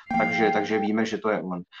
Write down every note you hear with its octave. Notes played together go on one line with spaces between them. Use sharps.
F3 A#3 F5 G5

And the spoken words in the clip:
takže, takže víme, že to je on.